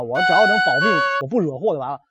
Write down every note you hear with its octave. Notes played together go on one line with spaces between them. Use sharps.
F#5 F#6
C#5